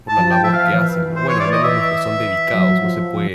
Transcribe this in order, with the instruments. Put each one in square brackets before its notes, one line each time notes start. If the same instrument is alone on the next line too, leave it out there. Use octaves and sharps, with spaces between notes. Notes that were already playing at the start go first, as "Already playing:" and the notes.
[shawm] A5
[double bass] F3
[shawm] G5
[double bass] F3 [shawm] E5
[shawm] F5
[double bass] E3
[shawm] C5
C#5
D5
D#5
E5
[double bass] F#3
F3